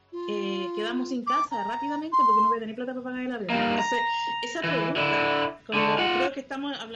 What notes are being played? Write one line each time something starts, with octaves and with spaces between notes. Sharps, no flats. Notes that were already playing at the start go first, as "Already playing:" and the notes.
F4
D6
A#5
C6
G3 A#3
A#5
E3
D3 E4
D3 A3
F4 F#5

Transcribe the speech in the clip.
eh, quedamos sin casa rápidamente porque no voy a tener plata para pagar el arriendo. Entonces, esa pregunta, como creo que estamos